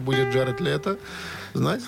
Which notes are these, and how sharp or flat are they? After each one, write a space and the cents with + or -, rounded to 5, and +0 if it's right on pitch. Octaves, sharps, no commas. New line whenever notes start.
G4 +25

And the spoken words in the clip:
будет Джаред Лето. Знаете